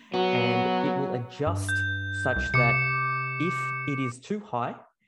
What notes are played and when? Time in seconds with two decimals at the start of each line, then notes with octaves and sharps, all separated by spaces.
0.14 F#3 B3 F#4
1.47 G2
1.69 G6
2.36 C2
2.54 C3 D6 C#7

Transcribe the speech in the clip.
and it will adjust such that if it is too high,